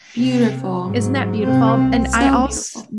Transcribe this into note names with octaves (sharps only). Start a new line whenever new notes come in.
C3
G#2 F#3
C3 C4
C2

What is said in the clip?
beautiful. Isn't that beautiful? And I also beautiful.